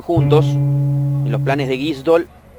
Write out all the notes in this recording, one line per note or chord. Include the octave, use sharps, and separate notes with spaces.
C#3 D4